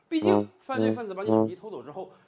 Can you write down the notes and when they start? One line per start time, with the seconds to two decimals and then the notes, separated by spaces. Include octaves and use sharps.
0.23 G#2
0.75 A2
1.27 A2